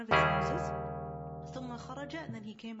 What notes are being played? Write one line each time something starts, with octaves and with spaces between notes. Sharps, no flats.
D#2 C#3 G3 C#4 E4 G#4